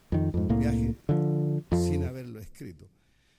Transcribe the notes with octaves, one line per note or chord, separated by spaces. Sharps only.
F2 D#3
F2 G#2
C2 A2 A#3
D3 F3
F2 F3